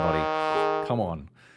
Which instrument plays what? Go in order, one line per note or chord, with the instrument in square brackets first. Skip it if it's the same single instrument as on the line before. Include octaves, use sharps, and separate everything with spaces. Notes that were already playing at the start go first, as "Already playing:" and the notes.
Already playing: [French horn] D#3 [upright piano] C#5
[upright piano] A#4
G#4